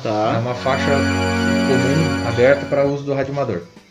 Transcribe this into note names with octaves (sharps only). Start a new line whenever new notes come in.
F#2 A#3 C#4 F#6 D7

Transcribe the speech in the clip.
Tá. É uma faixa comum aberta para uso do radioamador.